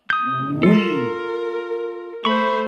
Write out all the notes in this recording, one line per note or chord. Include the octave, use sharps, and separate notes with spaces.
D#6 G6
F4 A4 A#4
A3 C5 B5 C#6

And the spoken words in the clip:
We.